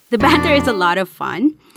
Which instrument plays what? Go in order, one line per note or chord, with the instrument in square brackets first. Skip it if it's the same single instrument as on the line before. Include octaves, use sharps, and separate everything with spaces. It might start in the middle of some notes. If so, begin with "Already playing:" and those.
[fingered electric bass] F2 [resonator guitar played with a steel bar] B2 [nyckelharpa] D4 D5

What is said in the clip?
The banter is a lot of fun.